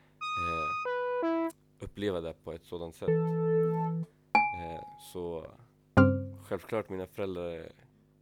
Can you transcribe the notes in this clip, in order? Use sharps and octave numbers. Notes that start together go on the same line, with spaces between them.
D#6
B4
E4
E3 A4
G#5
G2 C#3 C4 C5 D6 F6